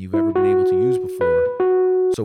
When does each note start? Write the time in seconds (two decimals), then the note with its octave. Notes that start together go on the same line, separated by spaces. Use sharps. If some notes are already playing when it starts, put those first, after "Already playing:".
0.14 E4
0.36 F#4
1.21 B4
1.60 F#4